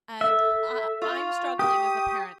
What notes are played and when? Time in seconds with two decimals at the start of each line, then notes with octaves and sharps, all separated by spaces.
0.21 A4 E5
1.02 F4 C#6
1.59 G4 D#6